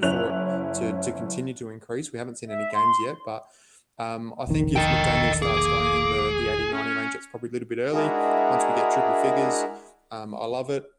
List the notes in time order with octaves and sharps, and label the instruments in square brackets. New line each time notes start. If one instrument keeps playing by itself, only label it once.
[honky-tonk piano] F#1 C#4 E4 F#6 F7
[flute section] E5
C6
[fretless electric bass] E1 A#1 D#3
[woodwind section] A4 [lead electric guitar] D#5 G5
[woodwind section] A#3 D6 [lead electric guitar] G#4
[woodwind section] C#4
[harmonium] G#3 D4 E4 F#4 G#4 A#4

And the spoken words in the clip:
hmm. for it to to continue to increase. We haven't seen any games yet, but um, I think if McDaniel starts going in the the 80 90 range, that's probably a little bit early. Once we get triple figures, um, I love it.